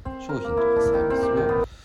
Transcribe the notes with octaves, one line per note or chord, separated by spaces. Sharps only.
C4
A#4
A#3
E4
D4
D#3
C4
G4
D#3
B3